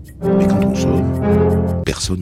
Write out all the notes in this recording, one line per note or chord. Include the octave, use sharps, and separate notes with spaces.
F2 C3 G3
F2 C3
F2 C3 G#3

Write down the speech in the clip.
Mais quand on sonne, personne